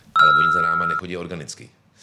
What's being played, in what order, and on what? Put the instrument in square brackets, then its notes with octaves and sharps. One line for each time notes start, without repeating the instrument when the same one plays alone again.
[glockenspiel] E6 F6